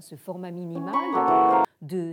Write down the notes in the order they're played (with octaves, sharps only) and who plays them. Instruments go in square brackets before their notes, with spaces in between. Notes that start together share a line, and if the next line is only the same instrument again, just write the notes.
[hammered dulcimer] C#4
C#5 B5 C#6
A#3 F#4 A4
C#3 E3
C5 F5 A#5